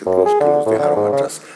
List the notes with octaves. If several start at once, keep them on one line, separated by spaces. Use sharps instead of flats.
F#2
G#4
D3
A2
D3
G#2
C#3